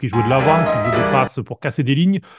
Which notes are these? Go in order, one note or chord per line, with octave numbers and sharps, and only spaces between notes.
G#2 G#5
G5
E3 G3 A#3 D4
E5
G#2 D#5
E5
E3 G3 A#3 D4
D5